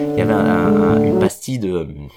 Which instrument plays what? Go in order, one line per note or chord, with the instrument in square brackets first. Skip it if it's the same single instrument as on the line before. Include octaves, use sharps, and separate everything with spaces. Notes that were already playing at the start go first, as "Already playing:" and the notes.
Already playing: [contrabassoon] D3 [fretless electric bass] C#4
[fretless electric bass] A2
A3
G#3
A2
[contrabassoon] F#3